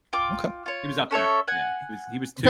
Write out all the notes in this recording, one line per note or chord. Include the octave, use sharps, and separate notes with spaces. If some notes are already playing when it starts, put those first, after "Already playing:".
F4 G5 D6
F4 C#5
C#4 A4 C#5 E5
F#5 G#5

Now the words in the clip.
Okay, He was up there. Yeah, he was. He was two.